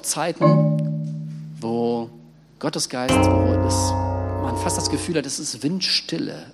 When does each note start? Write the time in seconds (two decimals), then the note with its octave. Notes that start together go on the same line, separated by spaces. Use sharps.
0.41 D#3 A3 D4 D5
3.09 B1 F#2 C4